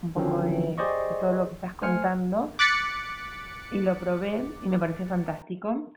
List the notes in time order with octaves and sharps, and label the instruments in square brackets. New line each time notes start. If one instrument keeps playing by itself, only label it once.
[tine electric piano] D3 D#3 F3 F#3 C4 C#4
G4 G#4 C5 D5 D#5 C#6
A3 C5 G#5 F6 C#7
[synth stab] D6 F#6 A6 B6 C#7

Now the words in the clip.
Un poco de, de todo lo que estás contando y lo probé y me pareció fantástico.